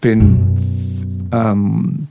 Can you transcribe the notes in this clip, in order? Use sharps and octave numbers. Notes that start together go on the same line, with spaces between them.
F#2 B2